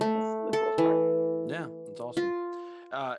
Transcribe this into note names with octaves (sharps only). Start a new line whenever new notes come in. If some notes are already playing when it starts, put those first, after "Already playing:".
A3
A4
E3
F4